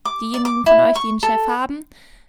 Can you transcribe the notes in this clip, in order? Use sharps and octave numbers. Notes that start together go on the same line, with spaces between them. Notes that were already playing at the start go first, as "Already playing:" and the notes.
D6
D5
D6
E4
C#6
A4